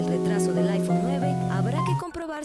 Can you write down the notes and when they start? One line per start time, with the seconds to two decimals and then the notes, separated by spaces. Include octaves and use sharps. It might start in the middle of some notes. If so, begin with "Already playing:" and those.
Already playing: F3 C4 D#4 G#4 D#5 F#5
0.14 F#4
0.26 F3
0.36 F#4
0.57 F3 D#5
0.89 F3 F5
1.22 C3 F#5
1.54 C3
1.78 C6
1.87 C#3 A#5